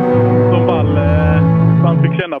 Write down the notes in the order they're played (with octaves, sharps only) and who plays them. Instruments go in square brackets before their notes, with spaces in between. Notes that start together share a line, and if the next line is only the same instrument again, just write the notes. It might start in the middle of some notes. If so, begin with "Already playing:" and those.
Already playing: [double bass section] C3 D#3 F#3 B3
[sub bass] A2
G#2
[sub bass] G2 [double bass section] E3 A3 C#4
[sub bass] F2
F2
G#2
A2
A#2
C3
C#3